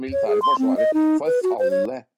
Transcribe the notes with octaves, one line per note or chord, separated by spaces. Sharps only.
C#5
G#4
C6
C4
D#5
D#4
B4
F#4
C5
C#5